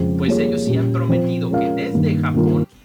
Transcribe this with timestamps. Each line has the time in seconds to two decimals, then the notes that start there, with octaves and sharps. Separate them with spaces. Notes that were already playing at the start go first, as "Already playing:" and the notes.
Already playing: F2 C#3 F3 G#3 C4
0.26 G3 A#3 F4 G#4 C#5
0.67 A#2 G3 C#4
1.09 F3 C4 F4 C5
1.50 G#3 C#4 F4 A#4 F5
1.93 G2 D#3 A#3
2.34 G2 D#3 A#3 F4 A#4